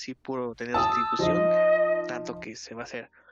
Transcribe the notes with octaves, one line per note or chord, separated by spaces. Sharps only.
A5 D#6 E6
F3 D#4 D#5